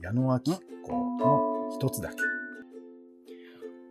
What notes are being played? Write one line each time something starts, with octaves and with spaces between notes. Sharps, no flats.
B3 F5
D4 A4 C#5 E5 B5 C6
F#6 A6